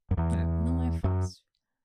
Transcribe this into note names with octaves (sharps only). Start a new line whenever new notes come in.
F#2
E2
F#2